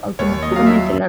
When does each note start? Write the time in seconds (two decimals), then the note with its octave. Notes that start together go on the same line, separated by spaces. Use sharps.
0.19 D#2 C#5
0.43 D#5
0.51 F#3 F5
0.66 E5